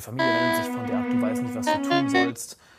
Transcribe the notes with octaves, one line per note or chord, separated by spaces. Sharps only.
B3 E4
C#4 D#4
F4
F#4